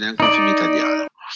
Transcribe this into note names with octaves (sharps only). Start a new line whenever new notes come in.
D#4 D5